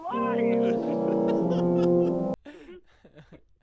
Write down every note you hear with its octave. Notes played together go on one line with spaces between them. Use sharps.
C3 G3 A#3
C#3 E3 G3 A#3 E4
E2 C3 F3
F2 E3 G3 C4